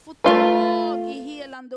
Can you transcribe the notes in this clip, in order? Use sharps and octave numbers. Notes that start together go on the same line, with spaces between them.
A3 F4 B4